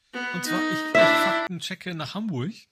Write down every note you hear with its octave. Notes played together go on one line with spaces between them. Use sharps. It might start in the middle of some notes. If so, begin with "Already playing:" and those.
B3
D#4
D4 E4 E5